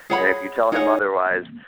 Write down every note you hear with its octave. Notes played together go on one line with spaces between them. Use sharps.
G#4 C#5 F#5 B5
D#4 G#4 C#5 F#5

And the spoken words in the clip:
And if you tell him otherwise,